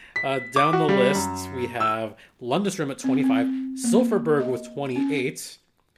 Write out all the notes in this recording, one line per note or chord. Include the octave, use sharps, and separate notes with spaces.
B6
D6
F#4
G3
F#2
E6
C4
C4
A#3
D#5
C#4